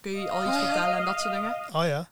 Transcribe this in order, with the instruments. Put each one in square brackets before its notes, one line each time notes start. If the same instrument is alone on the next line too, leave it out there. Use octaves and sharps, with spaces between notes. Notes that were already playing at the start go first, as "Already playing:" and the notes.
[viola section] D#5 F5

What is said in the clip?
Kun je al iets Oh, ja? vertellen en dat soort dingen. Oh ja.